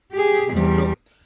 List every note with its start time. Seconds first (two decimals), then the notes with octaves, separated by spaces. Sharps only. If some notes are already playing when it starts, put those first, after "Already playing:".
0.12 G4 G#4
0.53 E2 G3